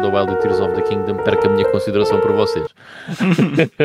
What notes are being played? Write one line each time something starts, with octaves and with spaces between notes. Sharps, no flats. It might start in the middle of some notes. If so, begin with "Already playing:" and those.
Already playing: F#4
A#4
A4
F#4
A4
A4
A#4
A4
A#4
C5
A4
A#4